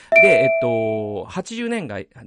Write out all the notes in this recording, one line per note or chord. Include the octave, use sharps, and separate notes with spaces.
E5 D7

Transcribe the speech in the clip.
で、えっと、80年代